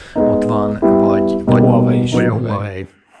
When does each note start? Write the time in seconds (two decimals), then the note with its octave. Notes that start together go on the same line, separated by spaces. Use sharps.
0.16 G#3 B3 D#4
0.82 G3 B3 E4 G4
1.47 B2 G3 A#3 D#4
2.12 F#3 B3 D#4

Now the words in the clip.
ott van, vagy, vagy, Huawei is. vagy a Huawei.